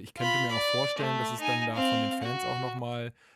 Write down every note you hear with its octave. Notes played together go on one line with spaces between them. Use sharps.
F4 B5
D5
A3
D#4 G#5
C4 F5
F#4